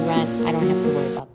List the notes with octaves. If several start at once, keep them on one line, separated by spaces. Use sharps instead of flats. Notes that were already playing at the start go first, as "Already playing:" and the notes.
Already playing: A#2 C#4
A#2
A#3
F#3
A#3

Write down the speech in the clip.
rent, I don't have to worry about